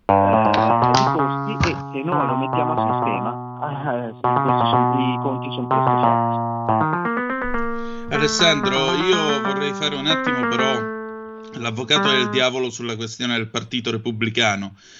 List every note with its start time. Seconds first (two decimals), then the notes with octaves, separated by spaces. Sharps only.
0.09 G2
0.33 A2
0.46 G#2
0.58 A2
0.70 A#2
0.82 B2
0.94 C3
1.07 C#3
1.19 C#3
2.12 D3
2.20 C#3
2.29 C3
2.53 B2
2.78 A2
2.90 B2
3.02 A#2
3.14 B2
4.24 B2
4.36 C#3
4.48 B2
4.61 A#2
4.73 B2
5.71 C3
5.87 B2
6.03 A#2
6.69 A2
6.81 D#3
6.93 F3
7.05 A#3
7.17 B3
7.30 C4
7.42 B3
7.54 A#3
8.15 A3
8.39 G#3
8.63 G3
8.76 D#3
8.88 F3
9.00 F#3
9.13 G#3
9.29 A3
9.45 G3
10.10 C4
10.27 B3
10.43 A#3
10.59 A3
11.96 G3
12.05 G#3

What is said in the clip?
eh, di costi e se noi lo mettiamo a sistema eh, i, son, i conti sono presto fatti. Alessandro, io vorrei fare un attimo però l'avvocato del diavolo sulla questione del Partito Repubblicano.